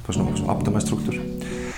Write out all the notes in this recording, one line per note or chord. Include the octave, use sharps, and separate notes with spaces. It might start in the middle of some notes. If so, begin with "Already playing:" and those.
D3 F#3 A3
D3 F#3 A3
F#3 B3 F#4 B4
F#3 B3 F#4 B4